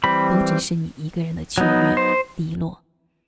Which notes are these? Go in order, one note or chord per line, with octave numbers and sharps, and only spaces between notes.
E3 G3 C4 B5
F#3 B3 D#4
C5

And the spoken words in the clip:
都只是你一个人的雀跃、低落，